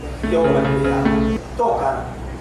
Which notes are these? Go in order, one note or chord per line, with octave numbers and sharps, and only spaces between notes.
A3
C#3
C#3
C#3
A3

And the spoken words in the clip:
يوم القيامة. توكل.